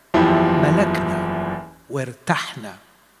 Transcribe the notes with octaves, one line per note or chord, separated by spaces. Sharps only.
F#1 E2 E3 F3 E4 G4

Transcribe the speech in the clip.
ملكنا وارتحنا